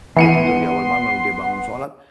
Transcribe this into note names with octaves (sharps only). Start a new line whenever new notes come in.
E3 B3 F#5 C6 C#7 D#7